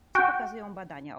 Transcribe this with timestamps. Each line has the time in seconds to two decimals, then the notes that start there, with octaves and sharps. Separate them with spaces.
0.15 F#4 G5